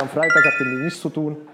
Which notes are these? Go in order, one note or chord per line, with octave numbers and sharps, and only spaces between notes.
B6
F6
A6
D#7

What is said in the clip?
Am Freitag hatten die nichts zu tun.